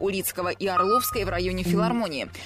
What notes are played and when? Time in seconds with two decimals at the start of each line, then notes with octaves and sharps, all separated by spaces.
0.77 D#6
1.16 G#1
1.65 F3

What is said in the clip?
Улицкого и Орловской в районе Филармонии филармонии.